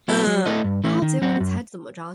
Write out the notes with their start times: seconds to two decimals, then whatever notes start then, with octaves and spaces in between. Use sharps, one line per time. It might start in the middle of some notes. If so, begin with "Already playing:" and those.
0.08 F#3 B3 E4 A4
0.27 F#3
0.46 A3 E4 A4 D#5
0.64 G2
0.84 E3 A3 E4
1.02 D#3
1.22 F#3 C4 F#4
1.40 F#2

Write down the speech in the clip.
嗯，然后结果你猜怎么着？